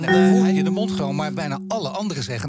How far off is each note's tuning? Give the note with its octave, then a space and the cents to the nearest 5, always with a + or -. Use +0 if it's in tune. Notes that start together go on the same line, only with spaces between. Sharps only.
G3 -20 F#4 +0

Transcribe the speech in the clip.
Nee, je de mond gewoon. Maar bijna alle anderen zeggen...